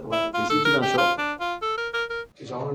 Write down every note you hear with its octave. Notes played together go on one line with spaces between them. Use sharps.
E4
F4
A4
A#4
G4
F4
D4
F4
A4
A#4
A#4
A#4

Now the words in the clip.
droite. Et si tu mets un short. J'arrange